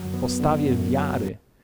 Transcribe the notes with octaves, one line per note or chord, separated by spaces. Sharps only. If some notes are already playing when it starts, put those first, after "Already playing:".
Already playing: F#2 D3 F#3
B3
D3
F#2
F#3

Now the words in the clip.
postawie wiary